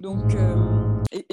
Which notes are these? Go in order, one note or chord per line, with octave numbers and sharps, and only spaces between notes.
A1 G#2